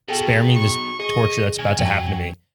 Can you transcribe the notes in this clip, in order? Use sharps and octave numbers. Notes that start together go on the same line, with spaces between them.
B2 F#3 G#4 A4 G5
C#6
G#4 D#5 C#6
C#3 G#5
F2 F#3 G5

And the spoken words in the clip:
spare me this torture that's about to happen to me.